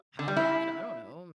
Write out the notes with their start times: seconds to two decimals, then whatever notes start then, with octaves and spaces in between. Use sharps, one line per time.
0.19 D3
0.28 G3
0.36 E4